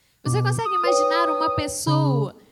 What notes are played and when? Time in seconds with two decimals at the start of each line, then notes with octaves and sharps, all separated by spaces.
0.26 B2 D6
0.65 D#6
0.84 B4 C#5 G5
1.87 C#3 B5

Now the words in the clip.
Você consegue imaginar uma pessoa